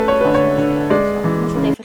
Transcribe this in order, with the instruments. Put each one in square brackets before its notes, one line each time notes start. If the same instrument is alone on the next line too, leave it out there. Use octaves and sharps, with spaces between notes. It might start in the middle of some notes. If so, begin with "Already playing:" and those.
Already playing: [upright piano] A3 C#4 A4 B4
C#5
D3 B4
C#5
D3
G#3 D5
E3
C#3